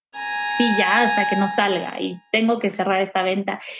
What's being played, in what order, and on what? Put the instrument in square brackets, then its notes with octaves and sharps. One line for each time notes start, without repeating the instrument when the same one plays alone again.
[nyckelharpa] G#5 A#5